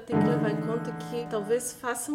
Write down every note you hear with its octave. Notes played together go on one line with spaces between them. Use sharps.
D3 E3 G#3 A3 D#4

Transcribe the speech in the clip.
tem que levar em conta que talvez façam